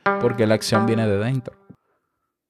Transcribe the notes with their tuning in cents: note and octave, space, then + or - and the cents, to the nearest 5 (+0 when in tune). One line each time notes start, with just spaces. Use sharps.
G3 +20
G3 +5